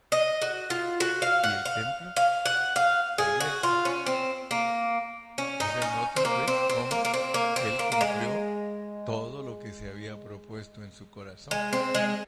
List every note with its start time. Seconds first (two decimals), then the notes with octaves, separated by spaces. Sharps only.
0.12 D#5
0.42 F#4
0.70 F4
1.00 F#4
1.22 F5
1.44 F#5
1.65 F5
2.16 F5
2.45 F#5
2.76 F5
3.18 G#4
3.40 F#4
3.63 F4
3.85 C#4
4.06 C4
4.51 A#3
5.38 C#4
5.60 D#4
5.82 C#4
6.16 C4
6.25 A#3
6.48 C4
6.70 C4
6.91 A#3
7.05 A#3
7.14 C4
7.34 A#3
7.56 C4
7.79 A#3
7.92 A#3
8.01 G#3
11.51 G#3
11.73 C4
11.95 G#3